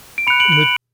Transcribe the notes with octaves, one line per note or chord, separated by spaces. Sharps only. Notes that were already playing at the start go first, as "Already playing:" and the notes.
D7
B5 F#6 C#7 F7
D7 F#7
D7 F#7